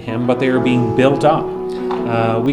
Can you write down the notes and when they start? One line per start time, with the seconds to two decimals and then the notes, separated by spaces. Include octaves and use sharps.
0.07 B3 E4
0.24 F#3 B3
0.39 F#3 B3
0.55 E3 A3
1.02 E3
1.34 F#3
1.55 F#3 B3
1.77 F#3 B3
1.97 E3 A3
2.30 F#3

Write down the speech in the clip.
Him, but they are being built up. Uh, we